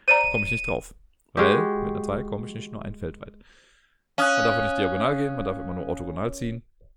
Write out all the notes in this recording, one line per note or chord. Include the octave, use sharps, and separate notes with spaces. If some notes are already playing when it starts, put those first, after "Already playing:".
C5 D5 A#5 D#7
G#3 F#4 G4
C#4 F5 D#6 F#6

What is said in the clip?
komme ich nicht drauf. Weil mit einer 2 komme ich nicht nur ein Feld weit. Man darf auch nicht diagonal gehen, man darf immer nur orthogonal ziehen.